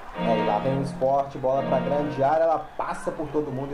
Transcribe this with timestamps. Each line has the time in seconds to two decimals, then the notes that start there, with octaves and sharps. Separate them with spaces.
0.15 F3 A#3 D#4
1.54 F3 A#3 D#4